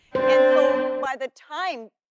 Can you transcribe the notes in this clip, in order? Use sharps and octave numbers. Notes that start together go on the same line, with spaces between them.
C4 D4 C5